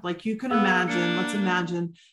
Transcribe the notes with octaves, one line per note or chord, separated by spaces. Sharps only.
B3 G#4 F5 E6
A#3 D4 C#7